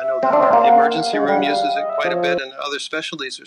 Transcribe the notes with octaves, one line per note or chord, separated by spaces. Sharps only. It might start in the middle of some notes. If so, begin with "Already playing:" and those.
Already playing: E5
C4
D4
C4
A#3 F5
F#5
F5
F5
G#3 F#5
G3 F5
F#5
F5
D#5
E5
F3 D#5
C#5